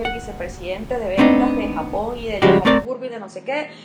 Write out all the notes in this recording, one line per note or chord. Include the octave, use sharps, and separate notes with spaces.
F#5
A3 B3 C4 D4 D#4
C#3 F3 G3 G#3 F#4 G4
A3 C4 A#4 D5